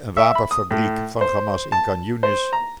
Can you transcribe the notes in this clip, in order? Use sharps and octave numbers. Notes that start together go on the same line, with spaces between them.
E5
B5
D#6
A2
C5
A5
C5
A#5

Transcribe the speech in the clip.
Een wapenfabriek van Hamas in Khan Yunis